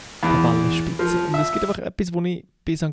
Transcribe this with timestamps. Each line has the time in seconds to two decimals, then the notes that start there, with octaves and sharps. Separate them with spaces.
0.23 E2
0.99 F3
1.34 E5